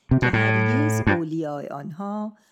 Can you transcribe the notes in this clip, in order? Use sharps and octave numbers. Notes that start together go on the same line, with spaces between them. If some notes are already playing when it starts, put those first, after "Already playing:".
C3
B2
A2
G2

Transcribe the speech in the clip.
که هرگز اولیاء آنها